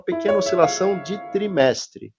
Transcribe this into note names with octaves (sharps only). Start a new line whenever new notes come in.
E4
C#5
E5
F5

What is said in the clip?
pequena oscilação de trimestre,